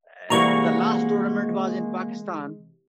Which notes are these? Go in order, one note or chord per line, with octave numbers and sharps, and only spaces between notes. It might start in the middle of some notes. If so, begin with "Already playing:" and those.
C3 E3 G3 G#3 A#3 F#4 A#5 C#6